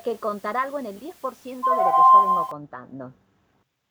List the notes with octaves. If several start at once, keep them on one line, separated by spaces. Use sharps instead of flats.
C6
E5
F#5
G5
C6